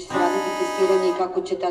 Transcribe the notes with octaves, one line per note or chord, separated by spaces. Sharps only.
C4 D4 D#4 G#4 B5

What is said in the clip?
će se raditi testiranje i kako će ta